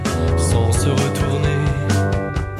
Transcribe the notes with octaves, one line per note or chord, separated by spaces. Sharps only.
E2
F#2
G2
G2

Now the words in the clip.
sans se retourner.